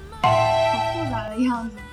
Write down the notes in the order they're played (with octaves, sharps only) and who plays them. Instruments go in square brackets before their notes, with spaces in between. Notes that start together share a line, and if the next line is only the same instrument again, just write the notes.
[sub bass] A2 [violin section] E5 G5 [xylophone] F#5 C6 [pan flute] A5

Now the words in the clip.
好复杂的样子，